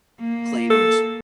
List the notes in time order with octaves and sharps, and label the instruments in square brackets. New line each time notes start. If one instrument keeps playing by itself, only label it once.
[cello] A#3
[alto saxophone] A4